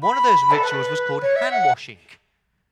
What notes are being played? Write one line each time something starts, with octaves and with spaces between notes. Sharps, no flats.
B5
A4
B4
C#5
E5
F#5